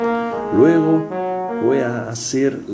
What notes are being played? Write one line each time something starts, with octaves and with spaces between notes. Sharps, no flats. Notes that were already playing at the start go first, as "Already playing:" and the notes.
Already playing: A#3
G#3
F#3
A#3